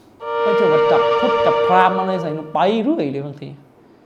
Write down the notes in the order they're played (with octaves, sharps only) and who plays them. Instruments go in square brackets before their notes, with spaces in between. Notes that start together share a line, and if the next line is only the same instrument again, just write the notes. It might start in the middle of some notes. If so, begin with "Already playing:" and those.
[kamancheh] A#4 D5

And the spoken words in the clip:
ไม่ใช่ว่าจับพุทธจับพราหมณ์อะไรใส่หนูไปเรื่อยเลยบางที